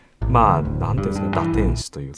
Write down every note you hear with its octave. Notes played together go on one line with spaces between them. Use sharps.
A1
D2
D1
G2
G2
E3
A#1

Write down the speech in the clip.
まあなんていうんですか堕天使というか。